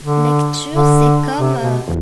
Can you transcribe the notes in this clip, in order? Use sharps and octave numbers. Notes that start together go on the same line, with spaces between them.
D3
D3
C3
B2